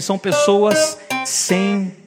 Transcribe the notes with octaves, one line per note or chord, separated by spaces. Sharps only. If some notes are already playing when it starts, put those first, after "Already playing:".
D4
D#4
C4
A#3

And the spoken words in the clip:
são pessoas sem